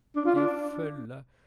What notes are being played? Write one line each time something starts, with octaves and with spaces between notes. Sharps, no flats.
D4
F4
D4